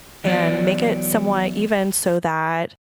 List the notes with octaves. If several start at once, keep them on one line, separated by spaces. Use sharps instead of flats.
E3 F#3 B3 D5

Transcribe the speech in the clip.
and make it somewhat even so that